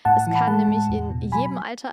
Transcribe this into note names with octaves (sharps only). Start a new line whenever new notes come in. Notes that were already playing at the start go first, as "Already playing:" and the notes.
A2 F#5 A5
E3
B5
G#3 F#5 A5
A2
E2
B2
F#3 G#5 B5